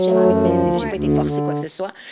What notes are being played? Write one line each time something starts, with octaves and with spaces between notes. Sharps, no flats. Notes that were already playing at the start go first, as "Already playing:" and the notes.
Already playing: F#3
A3
F#2
F3
D2
D2
D2
D3
D3